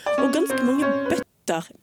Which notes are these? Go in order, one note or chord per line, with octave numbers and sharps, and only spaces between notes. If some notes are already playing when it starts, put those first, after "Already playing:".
D5
C#4 C#5
C4 C5
C#4 C#5
B4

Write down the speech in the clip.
og ganske mange bøtter